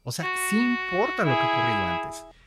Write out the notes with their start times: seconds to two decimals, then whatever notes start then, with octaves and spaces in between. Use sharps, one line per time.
0.21 F#4
1.23 E4 G#4